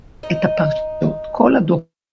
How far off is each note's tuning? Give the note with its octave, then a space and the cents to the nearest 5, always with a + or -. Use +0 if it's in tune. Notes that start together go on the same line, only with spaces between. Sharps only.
D#4 +0 D#5 +0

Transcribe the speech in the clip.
את הפרשיות, כל הדור.